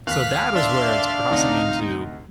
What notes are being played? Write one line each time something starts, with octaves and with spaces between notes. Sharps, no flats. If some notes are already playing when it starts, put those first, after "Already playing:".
D#2 F5 F#6 B6
D4 D5 E5 C6 A6
D2 C3 D#4 D#5